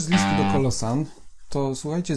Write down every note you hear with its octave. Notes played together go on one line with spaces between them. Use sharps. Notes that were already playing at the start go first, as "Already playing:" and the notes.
G2